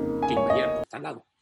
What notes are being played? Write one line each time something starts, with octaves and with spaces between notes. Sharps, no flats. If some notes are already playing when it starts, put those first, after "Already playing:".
Already playing: F2 C#3 A#3 D#4
G#5
C#5
D#5